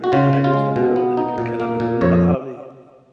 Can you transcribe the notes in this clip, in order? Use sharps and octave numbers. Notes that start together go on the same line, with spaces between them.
F#4
C#3 F4
C#3
F4
G#3
B2
B3
D#4
A#2
A#3
A#2
F2 C#5